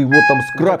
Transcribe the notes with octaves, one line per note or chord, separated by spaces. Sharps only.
G#5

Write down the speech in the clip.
его там скрафтить.